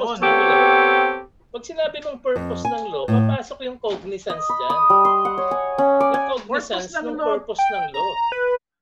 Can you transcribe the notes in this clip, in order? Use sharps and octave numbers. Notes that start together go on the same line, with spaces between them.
B3 C4 G4 A4 C#5
F2
G#5
A2
D#5
B5
D#6
G3
C6
F#5
C#5
G#5
C#4
D5
G#5
G5
A#5
B4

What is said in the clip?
Purpose ng law, pag sinabi mong purpose ng law, papasok yung cognizance dyan. Yung cognizance ng, ng purpose ng law.